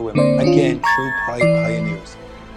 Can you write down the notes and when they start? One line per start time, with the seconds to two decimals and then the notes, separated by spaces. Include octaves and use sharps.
0.15 D3 A#3 C4 C5 D5
0.43 D#3 C#4 D4 F4
0.84 A#5 C#6 G#6 A6
1.40 E3 D5 C7